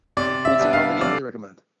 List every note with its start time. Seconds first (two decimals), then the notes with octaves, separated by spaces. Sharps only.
0.17 C3 D5
0.45 E5
0.59 G3 B3 D4
0.73 F5
1.01 C3 D5